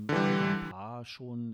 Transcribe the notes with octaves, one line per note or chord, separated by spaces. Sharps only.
D3 E3 G3